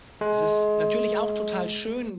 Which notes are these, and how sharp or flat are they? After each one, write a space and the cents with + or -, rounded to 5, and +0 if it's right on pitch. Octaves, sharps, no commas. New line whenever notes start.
G#3 +25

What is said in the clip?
Es ist natürlich auch total schön,